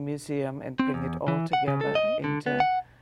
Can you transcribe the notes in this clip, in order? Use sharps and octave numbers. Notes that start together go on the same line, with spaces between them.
C4
E2
E3
F#5
C#3
A4
D#5
D3
B3
F#5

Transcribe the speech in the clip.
museum and bring it all together mm-hmm. into